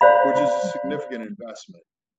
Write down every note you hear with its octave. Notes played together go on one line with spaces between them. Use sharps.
C5 D5 F5 B5